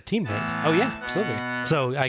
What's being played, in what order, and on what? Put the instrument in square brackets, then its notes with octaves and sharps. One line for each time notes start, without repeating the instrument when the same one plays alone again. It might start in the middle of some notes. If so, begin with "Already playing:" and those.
[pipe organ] A2 E3 B3 A5
B2 B3 F#5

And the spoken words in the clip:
teammate. Oh yeah, absolutely. So I